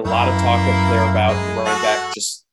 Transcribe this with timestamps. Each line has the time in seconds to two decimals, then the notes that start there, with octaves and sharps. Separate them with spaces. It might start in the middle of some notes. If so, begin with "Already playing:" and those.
0.05 F#2 E3 A#3 E4
1.26 G#3
1.65 F#4 A4 F#5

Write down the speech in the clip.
a lot of talk up there about the running back just